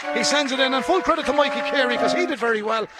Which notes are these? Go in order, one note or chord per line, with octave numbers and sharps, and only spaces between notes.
D4 C#5 F#5
B4 F5
C#4 D5
C4 D#5 F5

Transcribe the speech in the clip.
He sends it in, and full credit to Mikey Carey because he did very well